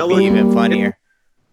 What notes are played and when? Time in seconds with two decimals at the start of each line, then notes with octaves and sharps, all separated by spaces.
0.12 G3
0.30 A#3